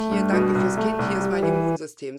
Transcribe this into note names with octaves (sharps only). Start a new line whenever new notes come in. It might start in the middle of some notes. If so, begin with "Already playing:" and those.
Already playing: A3
G2
B2
C2
A3
C2
G3
E3